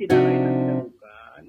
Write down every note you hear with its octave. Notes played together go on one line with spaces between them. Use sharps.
C3 F3 C4 D4 D#4 F#4